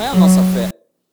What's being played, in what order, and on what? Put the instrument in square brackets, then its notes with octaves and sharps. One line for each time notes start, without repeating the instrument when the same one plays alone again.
[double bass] F#3